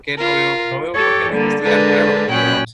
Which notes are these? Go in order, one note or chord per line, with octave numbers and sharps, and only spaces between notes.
F4 A#4
G4 A4 C#5
D3 G3 A#3
D3 G#3 D4 A#4 B4
F#2 A#2 C#4 G5 F#6